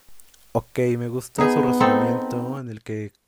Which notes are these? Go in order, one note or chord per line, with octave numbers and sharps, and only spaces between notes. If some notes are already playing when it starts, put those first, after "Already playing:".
B3 D#4 G#4
C4 D#4 A4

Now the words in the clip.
Ok, me gusta su razonamiento en el que